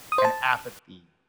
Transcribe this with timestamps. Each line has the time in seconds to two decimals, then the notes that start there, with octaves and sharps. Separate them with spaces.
0.12 D#6
0.18 C5
0.25 A5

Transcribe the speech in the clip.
and apathy